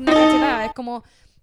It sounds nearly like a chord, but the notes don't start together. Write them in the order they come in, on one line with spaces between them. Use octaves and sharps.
D#4 D#5 A4